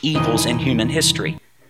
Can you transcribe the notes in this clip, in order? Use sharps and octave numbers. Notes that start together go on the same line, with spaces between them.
C2 F2 D#3 E3 D#5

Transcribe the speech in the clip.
evils in human history.